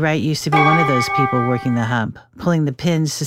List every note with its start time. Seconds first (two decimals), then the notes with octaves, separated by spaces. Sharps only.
0.52 G4 G5 C#6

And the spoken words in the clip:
Wright used to be one of those people working the hump, pulling the pins to